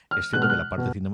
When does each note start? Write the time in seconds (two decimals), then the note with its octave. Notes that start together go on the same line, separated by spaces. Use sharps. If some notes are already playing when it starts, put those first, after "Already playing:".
0.11 F6
0.33 B2 G#3 F#6
0.42 F6
0.50 F#6
0.77 B2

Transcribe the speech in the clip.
Es cierto que la parte,